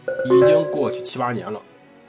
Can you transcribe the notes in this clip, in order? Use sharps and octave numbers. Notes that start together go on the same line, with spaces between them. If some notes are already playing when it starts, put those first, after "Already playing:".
C5
C5
F#4
D5